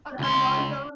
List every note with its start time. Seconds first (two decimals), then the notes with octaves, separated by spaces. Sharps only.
0.19 C#2 C6